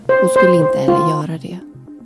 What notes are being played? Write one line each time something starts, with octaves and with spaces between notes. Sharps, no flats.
C5
C5
C5
F4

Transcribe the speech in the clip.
och skulle inte heller göra det.